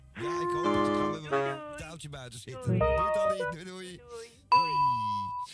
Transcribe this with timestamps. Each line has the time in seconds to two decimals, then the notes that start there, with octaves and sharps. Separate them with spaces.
0.20 F4
0.63 G#2 D5 C6
1.31 C#3
2.67 A#2 E3 F#3
2.80 C2 A#4 D#5 A#5
2.98 A#5 C#6 D#6
3.25 D5
3.40 B4
4.52 B5